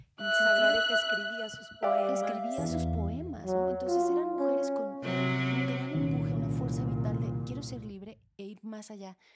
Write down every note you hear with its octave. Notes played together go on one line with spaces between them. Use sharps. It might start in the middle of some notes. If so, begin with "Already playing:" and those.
E5 F#6
G4 D5 E5 F5
E2
F#3
F4
C#4
C3 F#3
C2 A#2 D#3 C#4